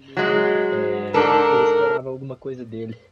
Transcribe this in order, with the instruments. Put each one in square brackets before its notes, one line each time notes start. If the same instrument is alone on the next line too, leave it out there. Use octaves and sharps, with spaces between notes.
[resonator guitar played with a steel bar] F#3 G#3
[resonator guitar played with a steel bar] G#2 D4 A4 [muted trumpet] A#4